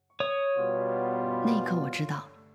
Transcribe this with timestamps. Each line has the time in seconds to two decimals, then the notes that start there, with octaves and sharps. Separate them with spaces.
0.20 C#5 D#6
0.57 B2 G3 B3 F4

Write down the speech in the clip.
那一刻，我知道